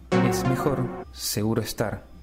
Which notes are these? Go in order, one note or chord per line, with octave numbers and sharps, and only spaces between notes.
A#2 F#3 C4 F#4
F4